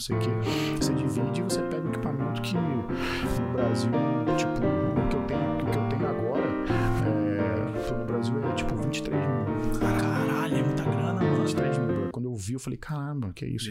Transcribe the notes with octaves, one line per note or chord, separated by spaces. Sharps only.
A2 F3 A3
D3 A3 D#4 G4
F2 D3 G3 C4 D#4
A#2 G3 A#3
F3 C4 F4 C5
A#2 A3 C4
A#2 G3 D4 F4
G2 F3 A#3
F2 C3 F3 C4
F2 C3 G3 C4
A#2 G3 C4
D#3 A#3 D#4 A#4 D5
D#3 A#3 F4 C5
C3 D#3 G3 D4 G4
F2 C3 G3 A#3
G2 D#3 A#3 D4
A2 G3 A#3
F3 A3 D4 G4
G3 C4 D#4 G4 A#4
A2 F3 C4 F4
C3 D#3 A#3 D#4
A2 A3 D#4 A#4 D5
A3 D4 F4 C5
A#2 G3 A#3
G2 D#3 A#3 F4 C5
D#3 A3 D4
G2 D3 A3 D4 G4
A#2 A3 D#4 A#4
A2 G3 A#3 D#4
D#3 A3 C4
D3 G3 C4 D#4
A2 G3 A#3
D3 F3 A3 D#4
D3 A3 D4 F4 C5
F3 C4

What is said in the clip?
sei o quê. Você divide e você pega o equipamento que no Brasil, tipo, o que eu tenho, o que eu tenho agora, é, no Brasil é tipo 23 mil. Caralho, é muita grana, mano. 23 mil, bro. Quando eu vi, eu falei, caramba, que é isso?